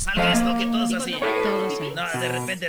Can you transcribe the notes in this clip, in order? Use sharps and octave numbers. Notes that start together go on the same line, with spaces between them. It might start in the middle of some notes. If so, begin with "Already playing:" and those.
F3 A4 C5 D#5 F5
A#3
A4 C#5
B2